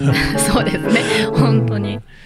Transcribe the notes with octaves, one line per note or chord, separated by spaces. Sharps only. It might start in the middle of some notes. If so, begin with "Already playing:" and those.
Already playing: C#3
D#3
A3 C#4 G#4
D#3
G#3 C#4 E4 B4
C#3 A3
E3 B3
E3
B3 E4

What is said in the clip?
そうですね、本当に。